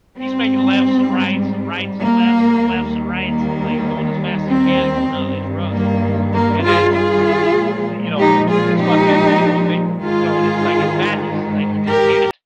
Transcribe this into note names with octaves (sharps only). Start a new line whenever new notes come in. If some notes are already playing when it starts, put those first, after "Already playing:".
G#2 G3 C4
A#3
D#2 D#3 G3
A#3
C4
G2 D#3 G3
A#3
A#3
F4 G#4
F4 G#4
A#2 F3 G#3
D#4 G4
F4 G#4
D#4 G4
G#2 D#3 G#3 F4 G#4
G4 A#4